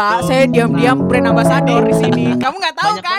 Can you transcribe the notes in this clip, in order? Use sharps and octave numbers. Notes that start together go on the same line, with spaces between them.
E3
B3
E3
C#3
C#3
F#2
C#4
E3
E3
C#4
A3
E3
B2
B2